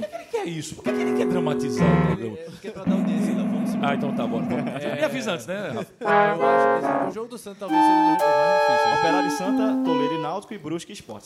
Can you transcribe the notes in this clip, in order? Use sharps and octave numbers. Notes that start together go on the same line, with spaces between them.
B3 F#4 G#4
D#2 F3
F#3 G#3 A#3 B3
E3 G#3
C#3 A#3 G#4 C5
G#1 D2 C#3
D#4 G5 A5
A4 D5 G#5
D4
C4
B4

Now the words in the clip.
Por que ele quer isso? Por que, que ele quer dramatizar o programa. Ele, é porque é pra dar audiência, Léo. Vamos embora. Ah, então tá bom. Vamos. Me avisa antes, né, Rafa? Eu acho. esse- o jogo do Santos talvez seja o mais difícil. Né? Operário e Santa, Toledo e Náutico e Brusque e Esporte.